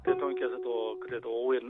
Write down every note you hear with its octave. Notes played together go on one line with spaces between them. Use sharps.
F#4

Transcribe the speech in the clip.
대통령께서도 그래도 오후에